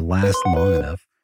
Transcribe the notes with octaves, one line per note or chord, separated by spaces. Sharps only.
B4
C6
F#5
B4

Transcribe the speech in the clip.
last long enough